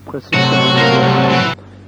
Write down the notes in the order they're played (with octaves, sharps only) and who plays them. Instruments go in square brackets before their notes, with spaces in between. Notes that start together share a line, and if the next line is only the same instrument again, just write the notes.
[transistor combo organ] A2 C3 F#3 [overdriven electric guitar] F#4
[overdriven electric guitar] A#4 F5
C2
E3